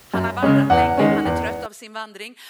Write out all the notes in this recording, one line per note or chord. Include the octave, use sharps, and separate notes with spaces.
F#2
C#3 G#3 C#4
E2 F#5
D#3 G#3 C#4
E2